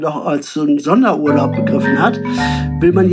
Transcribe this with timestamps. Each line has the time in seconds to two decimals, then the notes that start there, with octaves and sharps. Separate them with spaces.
1.26 A2 D#3 B3 B4 D5 A5
1.53 G3 A3 C#5
1.82 B3 G#4 A#5 G6 A6 A#6
2.25 B3
2.38 D2 D3 B3 A5 A#6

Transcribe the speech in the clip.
doch als so einen Sonderurlaub begriffen hat, will man mhm.